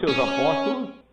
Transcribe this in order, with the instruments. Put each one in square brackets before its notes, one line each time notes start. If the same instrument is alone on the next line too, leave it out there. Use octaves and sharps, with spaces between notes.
[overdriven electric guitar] C#4